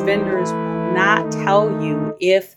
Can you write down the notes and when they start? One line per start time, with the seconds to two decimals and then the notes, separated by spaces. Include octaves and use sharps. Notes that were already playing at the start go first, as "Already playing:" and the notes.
Already playing: E3 G3 D#4 G4 C5
0.33 E3 A3 E4 B4
1.21 D#3 A3 D#4